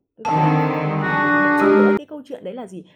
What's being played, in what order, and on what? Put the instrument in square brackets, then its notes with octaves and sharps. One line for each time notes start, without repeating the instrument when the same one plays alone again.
[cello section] D3 D#3 [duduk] C4 [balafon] A5
[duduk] D4 [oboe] F#4 [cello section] G#4
[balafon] G#3 G4 [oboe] A#4